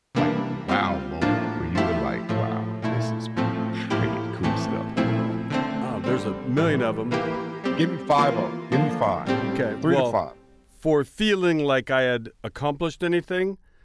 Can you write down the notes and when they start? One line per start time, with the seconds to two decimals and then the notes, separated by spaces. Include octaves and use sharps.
0.15 C3 E3 G3 A#3 D4
0.68 G3 C4 F4
1.21 A2 F3 A#3 D4 F4
1.75 F3 A3 E4 G4
2.29 A2 F3 A3
2.82 A#2 A3 E4
3.37 A2 F3 A3 C4
3.90 A2 F3 A#3 E4 G4
4.43 A2 E3 A3 C4
4.97 A#2 F3 A3 C4 E4
5.50 D3 A3 C4
6.04 D3 G3 C4
6.57 A2 E3 G3
7.11 E3 A#3 E4 G4
7.64 G3 C4 G4
8.18 E3 A#3 F4
8.72 D3 F3 A#3
9.25 A2 G3 C4 G4